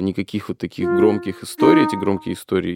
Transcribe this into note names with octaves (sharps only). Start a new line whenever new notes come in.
F4
D#4